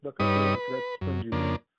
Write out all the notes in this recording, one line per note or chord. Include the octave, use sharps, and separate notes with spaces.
G2 G3 D#4 B4 C#5 D#6
B4
F#2
F2 C#3 A#3 D4